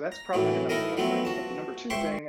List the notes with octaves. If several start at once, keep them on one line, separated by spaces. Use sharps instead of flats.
A#5
F#2 A2 E3 F#3
D#4 E4 A4 A#4 D#5
F3 F#3 A3 B3 C4
F#4 A5
C#2 C5 E5 G5 C6 C#6